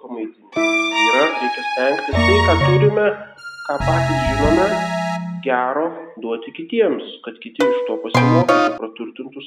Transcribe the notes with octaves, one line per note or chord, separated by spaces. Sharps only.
E4 E5 D6
A#5 D6
G#5
F2 A#3 D5 E5 A#5 C#6
C#3 C#5 D5
F6
F1 E5 G#5 A#5
G#1
F3 G#3
B4
B2 G5 C6
D#4 F4 C#5